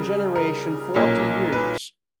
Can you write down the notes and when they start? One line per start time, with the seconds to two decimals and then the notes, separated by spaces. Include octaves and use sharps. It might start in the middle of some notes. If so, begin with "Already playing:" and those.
Already playing: C#2 C#3 G3 A#4
0.36 A#4
0.94 B1 A#2 A#3 C#4
1.52 B4